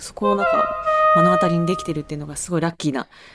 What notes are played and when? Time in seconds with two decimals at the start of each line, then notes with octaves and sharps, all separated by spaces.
0.23 C5
0.40 F5
0.47 E5
0.55 D#5
0.86 D#5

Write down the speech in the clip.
そこをなんか、目の当たりにできてるっていうのがすごいラッキーな、